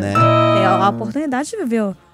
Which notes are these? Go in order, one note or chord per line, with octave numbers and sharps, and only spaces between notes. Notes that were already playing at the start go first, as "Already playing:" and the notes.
A#2 E4 D#5 E6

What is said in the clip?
né? ter a oportunidade de viver